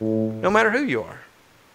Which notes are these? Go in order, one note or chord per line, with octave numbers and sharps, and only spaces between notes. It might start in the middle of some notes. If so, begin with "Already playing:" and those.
Already playing: A2